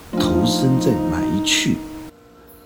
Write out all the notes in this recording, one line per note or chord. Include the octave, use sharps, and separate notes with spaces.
F3 A3 D4 D#4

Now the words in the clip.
投身在哪一去，